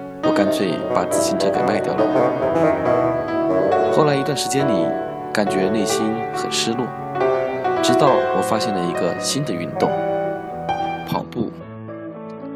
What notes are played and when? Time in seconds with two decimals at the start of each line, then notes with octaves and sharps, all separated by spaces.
0.23 D#3 D#4
0.46 C3
0.68 C3
0.81 A2
0.89 B2
1.11 G2 E4
1.40 G2
1.55 B2 F#4
1.69 A2
1.98 A2 D#4
2.15 C3
2.20 B2
2.41 C3 E4
2.55 E3
2.64 D#3
2.85 B2 E4
3.28 E4
3.49 F#2
3.60 G2
3.72 A2 F#4
4.59 G2 E4
5.46 A2 F#4
5.89 G4
6.34 F#4
7.15 F#4
7.20 C3 G4
7.64 F#4
7.76 E4
7.88 F#4
8.07 C5
8.95 D#5
9.76 F#3
9.82 G3 F#5
10.69 G5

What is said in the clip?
我干脆把自行车给卖掉了。后来一段时间里，感觉内心很失落，直到我发现了一个新的运动——跑步。